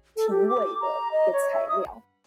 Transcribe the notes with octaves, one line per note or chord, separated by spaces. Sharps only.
A4
G4
D6
A#5
D#5
C#5
E5
D#6